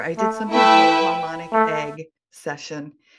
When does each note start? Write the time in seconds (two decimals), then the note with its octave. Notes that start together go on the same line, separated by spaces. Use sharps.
0.18 A3
0.52 A3 E4 B4 E5 G5
1.53 A3